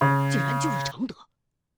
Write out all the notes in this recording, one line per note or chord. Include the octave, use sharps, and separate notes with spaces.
C#3